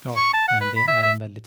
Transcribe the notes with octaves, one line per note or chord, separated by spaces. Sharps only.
C#6
A5
F#5
B4
B5
E5
E5